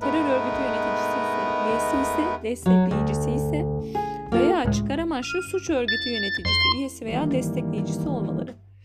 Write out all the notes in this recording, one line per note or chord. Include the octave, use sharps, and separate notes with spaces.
G#3 A3 B3 D#4 A#4 B4
F#3
D2
G#4
A#3 F4 A4
C#2 A2 G#3
F6 D#7
A6
F2 C6
D#3 E3 G3 A#3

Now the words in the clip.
Terör örgütü yöneticisi ise, üyesi ise, destekleyicisi ise veya çıkar amaçlı suç örgütü yöneticisi, üyesi veya destekleyicisi olmaları.